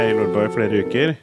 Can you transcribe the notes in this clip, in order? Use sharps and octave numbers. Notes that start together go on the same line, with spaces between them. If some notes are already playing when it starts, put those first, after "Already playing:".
Already playing: F#4 A4
C4
F3
F3
A#4
D#4
C4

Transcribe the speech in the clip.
Ja. i Lordborg flere uker.